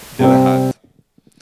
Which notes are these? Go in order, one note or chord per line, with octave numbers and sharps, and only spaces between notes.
C3 G3 C4